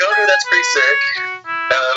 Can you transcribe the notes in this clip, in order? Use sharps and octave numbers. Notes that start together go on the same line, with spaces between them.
G#5
B4
C#5
F#4
E4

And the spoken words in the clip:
"Oh, dude, that's pretty sick." And then